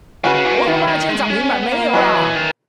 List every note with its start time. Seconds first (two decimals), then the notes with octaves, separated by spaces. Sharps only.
0.24 C#3 C#4 F#4 B4
0.35 C#3
0.45 E3
0.56 A#3
0.67 D#3
0.88 D#3
1.09 G#3
1.30 C#4
1.51 B3
1.72 A#3
1.93 F#3 C#4 E4 B4 D#5
2.15 E3
2.35 D#3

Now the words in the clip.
我有没有卖到今天涨停板？没有啦，